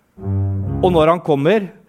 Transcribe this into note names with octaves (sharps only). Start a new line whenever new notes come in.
G2
C#2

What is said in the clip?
Og når han kommer,